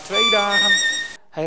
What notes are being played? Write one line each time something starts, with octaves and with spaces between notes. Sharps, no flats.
D6
A#6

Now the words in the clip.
twee dagen, hij